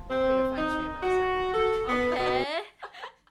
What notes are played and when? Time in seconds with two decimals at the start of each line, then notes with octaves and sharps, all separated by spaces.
0.10 C4
0.58 D#4
1.03 F#4
1.53 A4
1.89 B3
2.18 B2